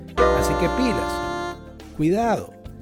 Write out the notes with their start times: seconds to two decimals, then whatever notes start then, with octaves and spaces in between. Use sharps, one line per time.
0.17 B1 D4 F4 G4 B4 D#5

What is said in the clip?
Así que pilas, cuidado,